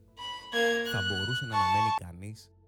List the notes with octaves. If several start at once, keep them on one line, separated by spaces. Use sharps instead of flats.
B5
A#3 G#6
F#6
A5 C#6